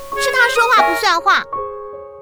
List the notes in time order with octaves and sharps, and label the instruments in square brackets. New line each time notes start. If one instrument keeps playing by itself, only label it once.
[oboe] C#5
C5
D#6
[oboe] A#4 [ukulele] C#5 E5 G#5